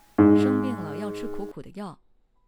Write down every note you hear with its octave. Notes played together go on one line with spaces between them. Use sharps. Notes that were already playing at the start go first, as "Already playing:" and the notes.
G#2